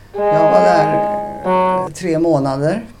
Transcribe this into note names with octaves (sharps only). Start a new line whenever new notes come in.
G#3
F#3